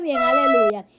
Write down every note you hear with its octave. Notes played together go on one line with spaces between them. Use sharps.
E5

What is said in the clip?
bien, aleluya.